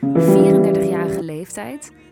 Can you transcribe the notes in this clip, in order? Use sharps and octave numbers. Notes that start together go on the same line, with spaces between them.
C#3
E3
G3
E3